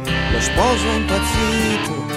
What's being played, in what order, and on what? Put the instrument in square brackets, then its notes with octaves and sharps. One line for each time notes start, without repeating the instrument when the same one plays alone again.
[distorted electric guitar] D3 G3
C5 D5
A#4 F5
G4
G#3 E4